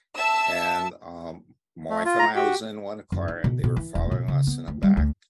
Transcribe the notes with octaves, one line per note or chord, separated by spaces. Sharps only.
E5 A5 E6
A3
F4
A#5
F#4 G4
F#2
D#4
B2
B2
E3
E1
B2
C#3
B3
D2
G3
D2